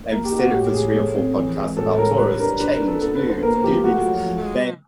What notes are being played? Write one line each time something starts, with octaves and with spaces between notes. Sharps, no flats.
A#3 A#4
G4
D#4
F#4
A2 G4
A2 G#4
A3
C4
E3
G#3
A2 A4
A2 A#4
G3 B4
D4 A#4
D4 B4
A#4
D4
A4
B3 A4
B4
B3
C5
A#3 A#4
F3 G4
A3 F#4
F#3
F3